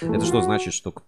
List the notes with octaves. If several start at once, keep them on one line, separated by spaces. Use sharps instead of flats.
E3
A3
E3
F4
F#4